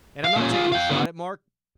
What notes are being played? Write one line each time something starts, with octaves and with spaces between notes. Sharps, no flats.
F5
A#2 C#4
F4 G#4
F5 G5
D3 B3